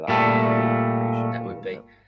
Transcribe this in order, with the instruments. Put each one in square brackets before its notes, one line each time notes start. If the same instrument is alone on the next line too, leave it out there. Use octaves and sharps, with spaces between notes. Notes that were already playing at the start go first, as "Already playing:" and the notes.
[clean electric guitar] A#2 G3 A3